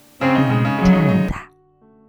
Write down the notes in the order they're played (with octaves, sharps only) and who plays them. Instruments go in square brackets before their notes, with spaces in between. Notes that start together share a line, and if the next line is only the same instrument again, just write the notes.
[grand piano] C#3 [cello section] C4
[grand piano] D#4
[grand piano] C#3 [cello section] G#3
[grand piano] C#3
[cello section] F#3 [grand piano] G#3
[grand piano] D#4
D#4